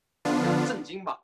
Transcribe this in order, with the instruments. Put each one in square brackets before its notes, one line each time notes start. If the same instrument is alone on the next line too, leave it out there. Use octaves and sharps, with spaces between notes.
[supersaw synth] D3 F3 B3 D4 F4